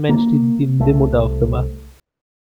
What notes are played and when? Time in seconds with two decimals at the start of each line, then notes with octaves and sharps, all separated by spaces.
0.09 A#3
0.80 C2 A3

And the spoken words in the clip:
Mensch die, die, den Mund aufgemacht.